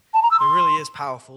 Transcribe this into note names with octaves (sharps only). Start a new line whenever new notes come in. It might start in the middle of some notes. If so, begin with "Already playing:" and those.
A5
A#5
E6
C6